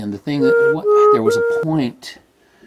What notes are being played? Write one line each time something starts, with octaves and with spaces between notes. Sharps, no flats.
A#4
G#4
G#4
A#4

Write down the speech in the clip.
And the thing that what there was a point.